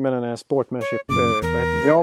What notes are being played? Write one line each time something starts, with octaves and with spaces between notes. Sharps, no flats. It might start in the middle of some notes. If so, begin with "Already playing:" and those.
C#5
F#2 A#2 C#3 D6
E2 A#4